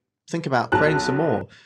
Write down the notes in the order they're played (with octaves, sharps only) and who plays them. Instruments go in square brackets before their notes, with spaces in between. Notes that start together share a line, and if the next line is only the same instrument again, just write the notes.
[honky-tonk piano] B1 A5 F#6